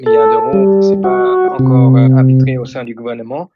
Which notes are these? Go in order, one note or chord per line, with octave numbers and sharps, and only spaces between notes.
A4
G3
F#4
C3